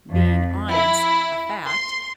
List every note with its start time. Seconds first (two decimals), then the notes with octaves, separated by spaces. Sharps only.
0.11 F2
0.71 E4
1.68 C6